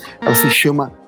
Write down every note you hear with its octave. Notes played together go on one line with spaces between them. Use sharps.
A#3 A4 A#4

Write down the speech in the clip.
ela se chama